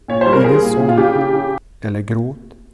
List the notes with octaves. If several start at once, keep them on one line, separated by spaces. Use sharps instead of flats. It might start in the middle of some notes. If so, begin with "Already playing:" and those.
A#2 C#5
C5
G3
A#4
G3 G#4
A#2
A#2
F4
C#3 G4
C#3
C#3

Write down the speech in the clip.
ingen sorg eller gråt